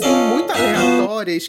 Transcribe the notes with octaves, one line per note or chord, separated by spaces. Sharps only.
C#4 F4 A4 D5 D#5
D#4 F4 E5 F#5 G#5
F3 B3 F#4 C5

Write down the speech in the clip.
assim muito aleatórias